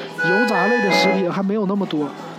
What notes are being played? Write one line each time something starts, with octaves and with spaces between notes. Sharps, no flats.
B4 G#5 F#6
A6
F#2 C#4 E4 C7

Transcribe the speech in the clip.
油炸类的食品还没有那么多，